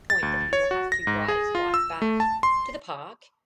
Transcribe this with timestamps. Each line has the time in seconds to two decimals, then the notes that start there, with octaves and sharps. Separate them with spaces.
0.10 A6
0.22 D2
0.53 C#5
0.71 F#4
0.92 A#6
1.07 G#2
1.28 G#4
1.55 F4
1.74 E6
2.02 A3
2.20 A5
2.43 C6